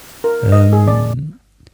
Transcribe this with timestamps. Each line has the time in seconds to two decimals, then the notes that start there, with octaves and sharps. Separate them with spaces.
0.24 A#4
0.52 D#5
0.73 G#4
0.88 D5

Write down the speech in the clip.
um,